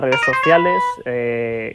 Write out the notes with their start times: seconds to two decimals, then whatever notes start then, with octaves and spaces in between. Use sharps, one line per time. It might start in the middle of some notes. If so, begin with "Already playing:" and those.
0.12 A#4
0.23 D#5
0.33 C5
0.43 C#5
0.54 B4